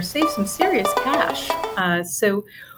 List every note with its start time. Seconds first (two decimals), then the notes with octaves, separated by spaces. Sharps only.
0.22 D5
0.61 F#5
0.85 D5
0.97 B4
1.14 E3
1.30 C#4
1.50 E4
1.64 A4